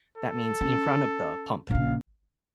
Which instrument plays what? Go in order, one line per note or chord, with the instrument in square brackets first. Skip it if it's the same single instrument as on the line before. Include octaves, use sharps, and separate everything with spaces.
[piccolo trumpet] A4
[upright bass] C#4
[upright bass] A#1 C#3 [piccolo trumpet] F5